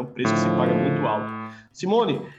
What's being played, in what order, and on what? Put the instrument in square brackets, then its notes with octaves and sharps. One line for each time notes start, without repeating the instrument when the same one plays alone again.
[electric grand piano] A2 [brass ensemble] D3 D#3 F3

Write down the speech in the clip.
O preço que se paga é muito alto. Simone,